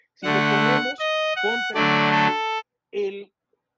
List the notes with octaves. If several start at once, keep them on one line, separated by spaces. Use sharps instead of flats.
D3 A3 F#5
D#5
F#5
D3 F#3 A3 D5
A4